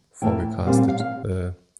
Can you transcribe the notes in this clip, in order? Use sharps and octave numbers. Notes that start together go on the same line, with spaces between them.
A2 E3 A#3 E4 G5
A#2 G3 C4 F5
F5
F5
F5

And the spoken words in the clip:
vorgecastet, äh,